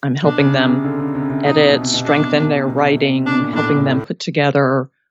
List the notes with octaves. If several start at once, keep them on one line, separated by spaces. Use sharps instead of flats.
B2 D4
C#3
C3
C#3
D3
C#3
C3
C#3
C3
B2 D#4
C3
B2
C3
B2
C3 D4
B2
C3
B2
C3
B2
C3
B2
B2 D4
A#2
A2 D4
A#2
A2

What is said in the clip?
I'm helping them edit, strengthen their writing, helping them put together